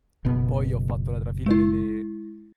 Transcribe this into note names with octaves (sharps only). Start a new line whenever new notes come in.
F#1 B2 B3
G#3 E4